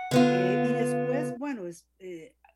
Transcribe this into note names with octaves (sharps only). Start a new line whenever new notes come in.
D3 B3 F4